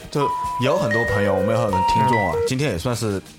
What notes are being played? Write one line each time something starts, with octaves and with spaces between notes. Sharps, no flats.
B5
D5
A#6
B4
C5
A#5
B6
A#4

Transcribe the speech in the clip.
就有很多朋友，我们有很多听众啊，今天也算是